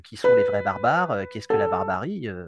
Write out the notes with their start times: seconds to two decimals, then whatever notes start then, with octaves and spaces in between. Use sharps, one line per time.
0.24 B4
1.50 A4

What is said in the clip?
Qui sont les vrais barbares? Qu'est-ce que la barbarie?